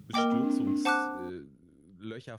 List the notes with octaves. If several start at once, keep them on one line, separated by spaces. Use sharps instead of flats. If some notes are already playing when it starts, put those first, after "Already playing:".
A#3 A#4 D#5 G5 D6
A#3
C4
D4
C4
D4
C5 F#5 A5 D6 F#6